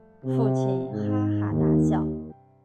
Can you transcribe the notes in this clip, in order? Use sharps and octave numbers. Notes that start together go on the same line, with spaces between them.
C3
G#2
D#2